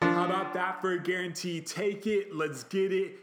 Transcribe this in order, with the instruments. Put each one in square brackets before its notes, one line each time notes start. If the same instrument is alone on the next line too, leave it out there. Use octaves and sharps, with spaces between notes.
[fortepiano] F3 D4